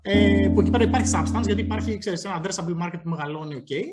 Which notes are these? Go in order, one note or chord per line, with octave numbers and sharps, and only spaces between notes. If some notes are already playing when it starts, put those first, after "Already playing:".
F2 A3 C4 D4